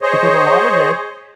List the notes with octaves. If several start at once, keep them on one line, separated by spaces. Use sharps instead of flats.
G#4 C5 C#5 D#5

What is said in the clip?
because a lot of this